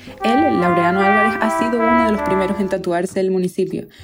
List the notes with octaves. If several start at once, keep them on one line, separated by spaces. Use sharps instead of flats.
G4
F4
G4
E4
E4
D4